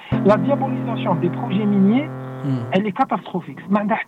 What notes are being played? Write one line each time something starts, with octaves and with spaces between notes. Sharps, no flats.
C3 A3 A#3 C4